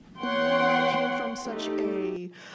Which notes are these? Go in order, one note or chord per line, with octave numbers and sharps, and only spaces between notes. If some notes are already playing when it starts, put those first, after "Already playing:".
E3 B3 C#5 F#5 G5 C6
A3 D#4 G4